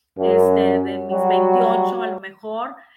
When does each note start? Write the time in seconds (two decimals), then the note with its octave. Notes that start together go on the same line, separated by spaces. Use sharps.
0.18 F#2
1.11 F#3 G3 F#4